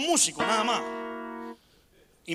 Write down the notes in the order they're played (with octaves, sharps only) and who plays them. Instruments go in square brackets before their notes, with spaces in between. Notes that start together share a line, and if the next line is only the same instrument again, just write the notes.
[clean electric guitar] A#3 E4 F#4 A#4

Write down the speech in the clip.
músicos, nada más. Y